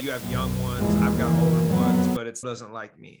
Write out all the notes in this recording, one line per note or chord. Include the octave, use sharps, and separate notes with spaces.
B1 F#2
G#1 D#2 E3 F3 G#3
F#1 D#3 E3 A#3
F2 F#3 B3